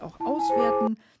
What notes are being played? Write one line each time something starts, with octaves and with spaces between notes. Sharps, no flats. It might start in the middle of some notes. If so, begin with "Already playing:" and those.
E4 A5
G#5
G#4 C5
D6